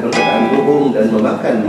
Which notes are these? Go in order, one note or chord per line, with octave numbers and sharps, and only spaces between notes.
E3 G4 G#4 G#5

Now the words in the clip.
perkataan bohong dan memakan